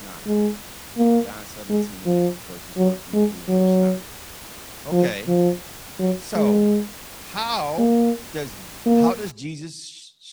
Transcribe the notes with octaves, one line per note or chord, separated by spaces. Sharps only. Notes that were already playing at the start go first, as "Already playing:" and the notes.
G#3
A#3
G#3
F3
F#3
G#3
F#3
F3
F3
F#3
G#3
A#3
A#3